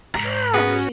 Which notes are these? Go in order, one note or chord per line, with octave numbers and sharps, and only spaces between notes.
G#2 A#5
B3 C#4 F#4 G#4 A#4